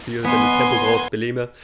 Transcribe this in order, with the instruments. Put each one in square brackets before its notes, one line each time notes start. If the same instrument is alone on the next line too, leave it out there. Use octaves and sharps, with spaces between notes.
[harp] B3 [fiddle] G#5 C6